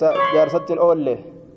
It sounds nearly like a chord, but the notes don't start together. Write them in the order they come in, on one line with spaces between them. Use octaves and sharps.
D6 C#5 B5 C6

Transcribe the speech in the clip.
jaarsattiin oolle.